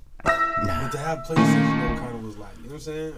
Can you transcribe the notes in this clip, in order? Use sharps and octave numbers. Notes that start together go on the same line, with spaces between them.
E5 E6 A#6
A#2 D#3 A3 C#4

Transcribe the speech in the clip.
Nah, But to have PlayStation though, kind of was like, you know what I'm saying?